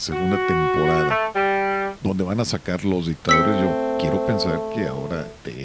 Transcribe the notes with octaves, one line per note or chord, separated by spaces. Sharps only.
F#4
A3
G3
A3 C4 E6 B6 C#7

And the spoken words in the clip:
segunda temporada, donde van a sacar los dictadores. Yo quiero pensar que ahora de